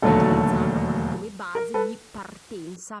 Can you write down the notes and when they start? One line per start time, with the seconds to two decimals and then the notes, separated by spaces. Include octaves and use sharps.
0.02 E1 D#2 D3 F#3 A3 A4
1.55 A#4
1.74 A4 B4